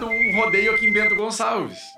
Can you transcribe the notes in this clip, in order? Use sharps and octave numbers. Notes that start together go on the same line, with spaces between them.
C7
C#7
C7